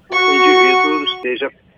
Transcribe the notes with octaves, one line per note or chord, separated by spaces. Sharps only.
F#4 C#6